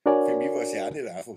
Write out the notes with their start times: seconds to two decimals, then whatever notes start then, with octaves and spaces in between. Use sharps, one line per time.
0.06 D4 F#4 A#4 C#5 D5 G#5